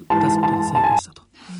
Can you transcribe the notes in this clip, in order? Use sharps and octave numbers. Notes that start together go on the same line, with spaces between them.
G#2 E3 A5
A5
A5
G#5